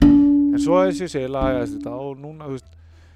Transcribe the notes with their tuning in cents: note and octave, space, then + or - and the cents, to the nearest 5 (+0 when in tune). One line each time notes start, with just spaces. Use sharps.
D4 -40
D4 -40